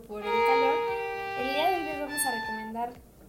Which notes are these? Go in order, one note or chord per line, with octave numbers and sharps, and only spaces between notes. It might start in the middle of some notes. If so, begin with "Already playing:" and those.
G#4 A#4
G4
A5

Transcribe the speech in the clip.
por el calor, el día de hoy les vamos a recomendar